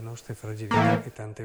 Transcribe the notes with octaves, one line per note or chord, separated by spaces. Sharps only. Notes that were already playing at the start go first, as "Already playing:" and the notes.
A2 E3 A#3